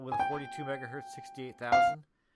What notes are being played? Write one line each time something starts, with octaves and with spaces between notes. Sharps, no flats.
G#5
G5
F5